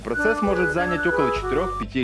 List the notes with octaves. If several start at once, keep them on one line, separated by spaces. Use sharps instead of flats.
D4 F#6
D6
G#4 B4
F#6
D4 G#6
E6
F#6
G#4 B4
E6
F#4 D6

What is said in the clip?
процесс может занять около 4-5